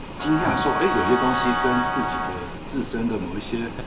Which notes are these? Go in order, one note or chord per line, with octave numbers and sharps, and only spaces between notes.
C#4 D#4 F#4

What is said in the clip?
惊讶，说，哎，有些东西跟自己的自身的某一些